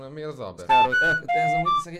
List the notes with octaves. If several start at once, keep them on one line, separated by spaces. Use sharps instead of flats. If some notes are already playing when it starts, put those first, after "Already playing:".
A5
F#6
F5
D6